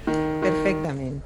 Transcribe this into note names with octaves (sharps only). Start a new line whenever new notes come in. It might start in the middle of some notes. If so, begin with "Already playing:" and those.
D#3
D#3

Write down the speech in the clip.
Perfectament.